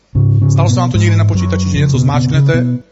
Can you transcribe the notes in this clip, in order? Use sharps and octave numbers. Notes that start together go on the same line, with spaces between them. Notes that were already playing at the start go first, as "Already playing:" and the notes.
G#2 C#3 C#4
C#3 C#4
B2 B3
G#2 G#3
F#2 F#3
F2 C#3 F3
B2 B3
B2 B3
C#3 C#4
B2 B3